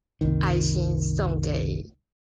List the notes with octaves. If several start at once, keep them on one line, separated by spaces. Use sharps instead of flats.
F#1 C2 D#3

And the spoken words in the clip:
爱心送给